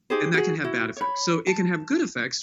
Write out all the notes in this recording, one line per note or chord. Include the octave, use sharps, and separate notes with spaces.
D#4 G4 G#4 C5
F#4 G#4
E4 F#4
C#5 B5
A5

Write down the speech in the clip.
and that can have bad effects. So it can have good effects.